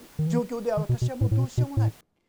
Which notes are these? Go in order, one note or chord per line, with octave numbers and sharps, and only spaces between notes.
D#3
E3
D#3
B2
B2
A2
A2
B2
B2
A2